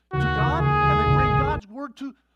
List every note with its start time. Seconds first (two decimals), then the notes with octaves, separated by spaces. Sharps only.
0.12 D#2 F#4
0.36 D#2
0.59 D#2 G#4
0.83 D#2
1.06 G#1
1.30 G#1